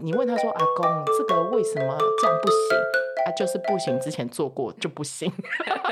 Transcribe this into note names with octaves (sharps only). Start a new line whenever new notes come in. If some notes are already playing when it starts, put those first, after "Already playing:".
B4
D#5 G5
B4 C#6
D#5 G5 D6
A4 D6
C5 E5 C#6
A4
C5 E5
A4 D6
D6
C5 E5 D#6
A4 D#6
C5 E5 F6
C5 F#6
E5 G5
C5
E5 G5
C5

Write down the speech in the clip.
你问他说：“阿公，这个为什么这样不行？”啊，就是不行，之前做过就不行，